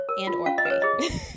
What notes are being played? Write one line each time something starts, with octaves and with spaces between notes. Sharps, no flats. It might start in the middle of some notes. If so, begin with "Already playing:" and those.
Already playing: C#5
A#4
F4
C#4 F5
D#5
B4
C#5
G#4 D#5